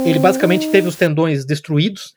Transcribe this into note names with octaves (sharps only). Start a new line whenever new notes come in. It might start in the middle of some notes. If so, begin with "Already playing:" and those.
Already playing: C4
D#4